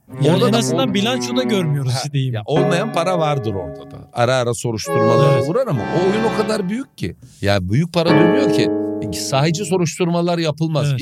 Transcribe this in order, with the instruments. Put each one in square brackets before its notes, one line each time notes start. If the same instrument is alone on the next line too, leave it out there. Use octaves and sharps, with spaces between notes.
[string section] C3
B2
[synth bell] D3 C#4 G#4 D#5 F#5
[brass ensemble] E3 G#4 C#5
C2 D3 F#3 A3 G4
[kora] G#2 A3 C#4 D5